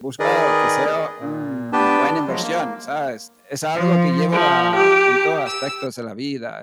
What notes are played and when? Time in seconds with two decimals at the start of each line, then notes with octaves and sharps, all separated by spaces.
0.20 D#3 G#4 A#4 B4 D5 D#5
1.21 A#2
1.73 B3 D4 G4 B4 G5 A5
2.28 F3 F#3 G#3
2.43 A#3
3.75 F3
4.32 F3
4.75 G4
5.45 E6